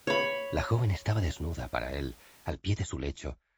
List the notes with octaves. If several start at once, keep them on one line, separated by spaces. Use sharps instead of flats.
C#5 B5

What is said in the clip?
La joven estaba desnuda para él, al pie de su lecho,